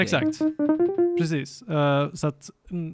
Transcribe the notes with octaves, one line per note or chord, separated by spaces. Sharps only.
D#4
D#4
D4
D#4
F4
G4
F4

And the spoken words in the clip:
exakt. Precis. Eh, så att,